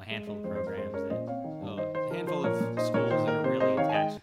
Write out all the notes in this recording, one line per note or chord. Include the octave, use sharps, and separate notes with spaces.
G#3
G#3
F2 C5
C5
F2
A#4
G#3 C5
C#4 A#4 C#5
A#2 C5 D#5
C4 C#5 F5
D#3
G2
D#3 C5 D#5
D#3 C5
F3 A#4
F3 C5
A#2 A#4 C#5
A#2
D#4 C5 D#5
A#2 A#4 C#5
D#3 C5
A#3 A#4
C3 C5
C3 C5 D#5
D#3 C#5 F5
G#5
G#3 D#5 G5